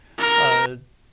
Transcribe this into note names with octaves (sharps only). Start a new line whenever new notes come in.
A#4